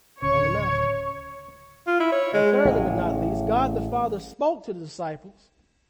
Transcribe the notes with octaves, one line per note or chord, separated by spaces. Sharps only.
D1 C#3 C#5 C#6
F4
E4
C#5
G#3
A1 C#3